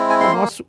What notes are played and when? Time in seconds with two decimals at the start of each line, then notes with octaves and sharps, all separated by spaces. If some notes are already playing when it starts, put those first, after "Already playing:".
Already playing: G#3 C4 E4
0.10 G#5
0.20 C6
0.32 A#3